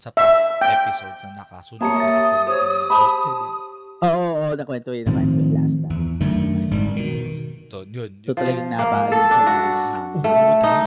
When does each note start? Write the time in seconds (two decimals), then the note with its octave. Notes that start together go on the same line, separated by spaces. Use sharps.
0.17 E5
0.61 G5
1.81 A#3 G4 C#5 A5 A#5 D#6 C#7
1.96 E5 A6
2.47 G4 C5 C#5
2.90 C5 A5 B5
5.06 A2 D#3 F3 C4
5.90 E2
6.21 F#2 D3 D#3 A3
6.71 G#1 G#2 G3
6.96 B2 D#3
8.37 F3
8.79 A#3
9.12 A4
9.31 D4
9.47 F#4
10.24 A3
10.64 D#4